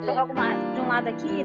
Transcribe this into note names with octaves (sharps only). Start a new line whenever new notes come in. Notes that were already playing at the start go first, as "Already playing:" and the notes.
Already playing: E3
G3 A#3 D4 F4
E3
G3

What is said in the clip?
É. prorroga uma- de um lado aqui,